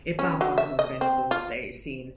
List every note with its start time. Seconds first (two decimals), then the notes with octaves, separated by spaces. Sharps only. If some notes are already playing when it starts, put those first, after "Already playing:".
0.19 C#4
0.41 F#3
0.58 E5
0.79 D#5
1.01 C4
1.31 F4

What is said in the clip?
epävarmuuden tunteisiin